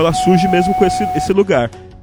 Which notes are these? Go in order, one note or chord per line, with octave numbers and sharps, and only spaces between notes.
F#5